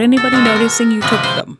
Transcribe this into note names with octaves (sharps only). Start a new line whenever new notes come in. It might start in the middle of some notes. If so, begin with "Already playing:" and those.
Already playing: B2
A4
B2 G#3 A4
A#4
A#4
C3 F3 G#3 B4
B4
C5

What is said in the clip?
anybody noticing you took them.